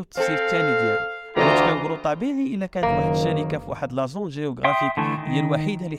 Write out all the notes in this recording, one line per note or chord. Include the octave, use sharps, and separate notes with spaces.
C4 A4 F5
D2 E3 F4 G4 D#5 A#5
F#1 D#3 A#3
E5 G5 C6 D#6
D3 E3 A3
D#3